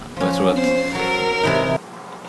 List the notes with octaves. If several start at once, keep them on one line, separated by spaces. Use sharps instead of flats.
F3 C#4
C5
F#3 A4 A#4
C3 E3 D#4